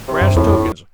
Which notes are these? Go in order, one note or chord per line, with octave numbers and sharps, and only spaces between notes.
C3
G2
F2 A2